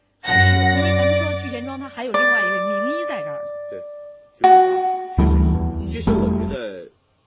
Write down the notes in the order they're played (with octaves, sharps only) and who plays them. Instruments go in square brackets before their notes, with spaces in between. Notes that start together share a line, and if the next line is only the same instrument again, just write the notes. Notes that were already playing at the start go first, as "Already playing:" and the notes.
[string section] F#2 F#5 A#6
D5
[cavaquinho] D5
F#4
[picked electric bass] D2 E3 G3 A3
E2
F1 G3 A3